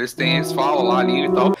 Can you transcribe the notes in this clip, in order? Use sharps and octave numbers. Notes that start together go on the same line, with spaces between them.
E3 D#4 F4
E4 F#4
D#4 F4
F#3 E4 F#4
E4 F#4
F4 G4
F#3
G3 F#4 G#4